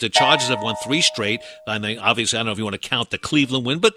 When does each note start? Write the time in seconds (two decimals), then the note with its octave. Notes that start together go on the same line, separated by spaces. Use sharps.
0.16 D#5 F#5 A5 A#5